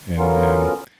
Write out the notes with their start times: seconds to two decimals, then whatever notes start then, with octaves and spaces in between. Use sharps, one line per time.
0.18 D3 F#3 B3 C#4 F4 A#4